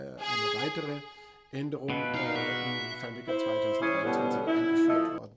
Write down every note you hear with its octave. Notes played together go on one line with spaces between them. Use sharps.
G#4
B2 E4 F4 B4
D#4 F5
G#3 D4 F#4 E5
E4 C5
E3 C#4 G#4
B2 D3 G3 B3 C#4
E4
F3 A3 A4 D#5